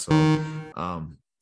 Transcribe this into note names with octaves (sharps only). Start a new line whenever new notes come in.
D#3